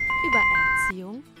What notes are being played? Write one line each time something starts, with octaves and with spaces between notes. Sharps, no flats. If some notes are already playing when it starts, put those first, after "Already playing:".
Already playing: C7
C6
C6 C7
G6